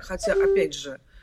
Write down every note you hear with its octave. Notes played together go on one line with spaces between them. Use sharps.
E5
D5
G4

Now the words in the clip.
Хотя, опять же,